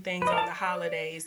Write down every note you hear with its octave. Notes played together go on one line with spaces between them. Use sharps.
B4
D#5
A#4
A5
D5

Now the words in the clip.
things on the holidays